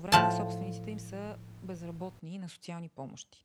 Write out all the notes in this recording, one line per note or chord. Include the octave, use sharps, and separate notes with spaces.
A2 F3 A5